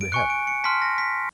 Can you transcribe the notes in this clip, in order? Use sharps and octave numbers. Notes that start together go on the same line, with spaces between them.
D7
G#5 C#6 F#6 C#7
D7
C#7
A5 C6 F6 B6
A#6
B6